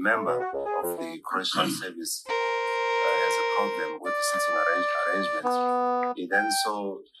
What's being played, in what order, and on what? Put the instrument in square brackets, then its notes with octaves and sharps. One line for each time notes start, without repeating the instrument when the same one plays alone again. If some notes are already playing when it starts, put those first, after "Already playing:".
[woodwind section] A3
B2
F#4
C#2
G#4
F2
E3
[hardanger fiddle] A#4 C5
[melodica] D5
B3
G5